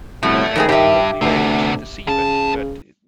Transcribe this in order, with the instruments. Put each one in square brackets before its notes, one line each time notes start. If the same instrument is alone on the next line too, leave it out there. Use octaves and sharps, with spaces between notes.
[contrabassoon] C2 [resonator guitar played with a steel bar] B2 F3 [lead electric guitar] A3
[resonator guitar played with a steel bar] F2 C4 G#4 [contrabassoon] D#3
[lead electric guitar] E2 G2 [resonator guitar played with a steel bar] G4 E5
[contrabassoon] D2 [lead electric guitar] C3 B3
[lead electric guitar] F2 A5 [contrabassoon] C#3